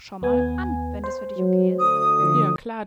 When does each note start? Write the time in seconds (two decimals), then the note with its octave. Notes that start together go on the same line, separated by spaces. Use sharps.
0.22 D#2 B3 G#5
1.04 C5
1.37 F#3
1.79 D2 D#6
2.20 D3 F3